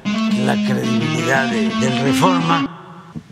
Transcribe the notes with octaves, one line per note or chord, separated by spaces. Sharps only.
G#3
A3
G#3
A3
D#3
E3
A#3
A3
A3
A#3
C4
C4
B3
C#4